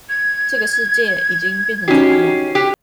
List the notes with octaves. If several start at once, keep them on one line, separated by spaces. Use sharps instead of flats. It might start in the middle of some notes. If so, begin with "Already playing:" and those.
G#6
C#4 D#4 F#4 G4 C7
G4 F#6